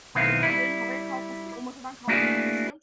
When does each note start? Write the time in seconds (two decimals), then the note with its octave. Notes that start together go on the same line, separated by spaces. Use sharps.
0.15 B1 D#3 B3 C4 E4 F5
0.43 G3 E4
2.08 A3 A#3 D4 E4 F#4 G#4